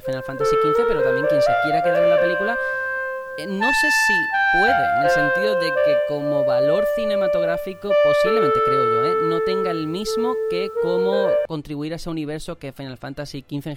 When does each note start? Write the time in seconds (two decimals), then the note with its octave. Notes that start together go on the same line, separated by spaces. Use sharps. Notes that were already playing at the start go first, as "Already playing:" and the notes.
0.04 C5
0.40 A4
0.75 A#4
0.99 C5
1.24 D5
1.47 F5
1.83 C5
1.95 D5
2.18 C5
3.61 A5
4.33 G5
4.68 F5
5.04 C5
5.40 C5
5.76 D5
6.23 D5
7.90 D5
8.26 A4
10.04 A4
10.76 A#4
11.12 C5
11.25 D5